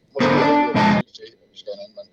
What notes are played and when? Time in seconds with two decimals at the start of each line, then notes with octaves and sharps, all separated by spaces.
0.20 D3 B3 A4 A#4 C5
0.38 D4 D5
0.74 F2 B2 D3 G#3 D#5 A5